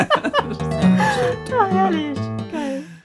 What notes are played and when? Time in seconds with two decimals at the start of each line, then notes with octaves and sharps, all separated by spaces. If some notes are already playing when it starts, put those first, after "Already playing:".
0.15 D#2
0.38 D#2
0.60 D#2
0.71 E5
0.82 F#3 D#5
0.99 C5
1.05 D#2
1.16 B4
1.27 D#2 A4
1.49 A2
1.71 G3
1.93 A2
2.16 A2
2.39 G3